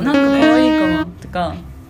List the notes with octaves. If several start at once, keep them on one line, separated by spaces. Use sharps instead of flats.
C#4
D#4